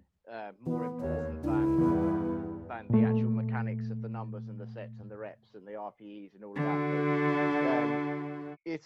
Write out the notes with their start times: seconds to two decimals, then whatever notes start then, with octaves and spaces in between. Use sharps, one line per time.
0.67 E3 B3
1.00 D#2 C#5
1.44 C#2 D4 E4
1.78 E2 G2 E3 B3
2.90 A#2 A3
6.56 D3 F#4